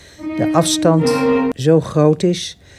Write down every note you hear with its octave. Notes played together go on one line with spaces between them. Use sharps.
D#4
C#3 C4 A#4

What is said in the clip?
de afstand zo groot is